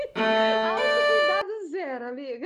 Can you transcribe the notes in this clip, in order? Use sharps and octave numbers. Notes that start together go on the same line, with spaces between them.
A3
D5